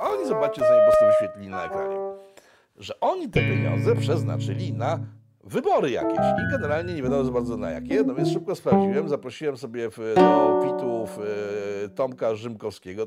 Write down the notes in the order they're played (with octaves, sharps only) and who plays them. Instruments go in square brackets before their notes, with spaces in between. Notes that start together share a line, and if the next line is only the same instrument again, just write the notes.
[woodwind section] G#2
A3
D#5
F#4
G3
[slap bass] A2 C#3
[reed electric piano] E4 A4 E5
C2 G3 D#5 E5 F#5 G5
F2 A2 F#6 G#6
C#2 B3
C4 C#4
D#3 E4 F4
[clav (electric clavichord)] G3
[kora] F#3 D4